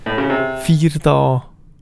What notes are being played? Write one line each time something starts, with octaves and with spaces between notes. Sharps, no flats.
A2
C#3
C3